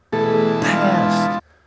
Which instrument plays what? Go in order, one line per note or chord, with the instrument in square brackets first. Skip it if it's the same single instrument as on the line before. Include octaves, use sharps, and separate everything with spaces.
[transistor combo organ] B2 E3 A5 [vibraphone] A3 G#4 [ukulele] A4
[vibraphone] G#3 [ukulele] D4 [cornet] F4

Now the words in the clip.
past,